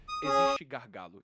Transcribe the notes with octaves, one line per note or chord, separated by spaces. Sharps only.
D#6
C#4 G#4 D#6